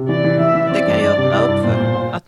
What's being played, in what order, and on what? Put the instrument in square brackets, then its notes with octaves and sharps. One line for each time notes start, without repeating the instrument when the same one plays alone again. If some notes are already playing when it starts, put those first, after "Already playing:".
Already playing: [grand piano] C3
[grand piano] E3 [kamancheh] D5
[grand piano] E3
[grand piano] E3 [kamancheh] E5
[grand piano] E3
[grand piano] C4 [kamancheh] D5
[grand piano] G2
D4
C3
E4
G2
[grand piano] A#2 [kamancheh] C5
[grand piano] A#2
F4